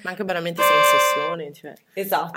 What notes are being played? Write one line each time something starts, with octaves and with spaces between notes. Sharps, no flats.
C5 D5